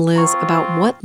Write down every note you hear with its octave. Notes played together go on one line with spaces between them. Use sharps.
C4 F4 A#5 C#6